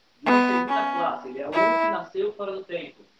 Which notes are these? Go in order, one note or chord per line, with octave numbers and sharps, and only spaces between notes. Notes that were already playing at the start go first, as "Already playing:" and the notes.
B3
C#4
E4